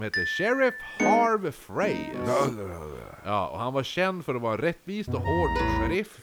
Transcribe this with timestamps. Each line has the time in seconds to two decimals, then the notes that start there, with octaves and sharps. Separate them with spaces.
0.14 A6
1.00 G#3 B3 D#4 C#7
1.81 F#1 D#4
2.12 G1 B2
2.40 D#2
5.07 F#2 B2
5.25 E2 A#5
5.43 A#1
5.56 A2 B4